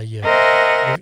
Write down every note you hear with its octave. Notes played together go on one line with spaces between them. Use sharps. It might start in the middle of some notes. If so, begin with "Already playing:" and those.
A#4 C5 D#5 E5 F#5 G#5